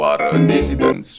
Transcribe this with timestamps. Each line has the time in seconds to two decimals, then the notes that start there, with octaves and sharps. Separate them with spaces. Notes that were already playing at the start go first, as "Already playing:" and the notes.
0.19 F5 C7 C#7
0.32 E3 C4 C#4 D#4 G#4
0.49 G#3 C#4 D4 F4 G#4 A4
0.61 C#2
0.79 C4 E4 G4 A#4 C6 B6